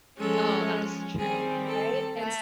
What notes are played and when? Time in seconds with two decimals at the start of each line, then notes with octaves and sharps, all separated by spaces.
0.19 F3 G#3 C#4 A4
1.18 D#3 G3 C4 G#4
1.68 A4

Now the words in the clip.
Oh, learn, that's true. Right? Yes.